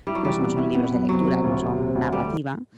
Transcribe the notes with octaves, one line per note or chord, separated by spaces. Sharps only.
G3 E4
F#3
E3 G3
B3
E4
B3
F#2
C3 F#3
C3
D2
D2
C3
D2
G3 A3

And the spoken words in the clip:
pues no son libros de lectura, no son narrativa,